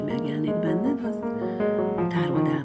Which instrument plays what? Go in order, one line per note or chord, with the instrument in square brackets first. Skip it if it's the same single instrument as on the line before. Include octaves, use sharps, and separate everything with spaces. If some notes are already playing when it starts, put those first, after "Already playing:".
Already playing: [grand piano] G#3
A#3
G#3
F#3
A#3
G#3
A#3
F#3
G#3
F#3
F3
F3
D#3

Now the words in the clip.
megjelenik benned, azt tárold el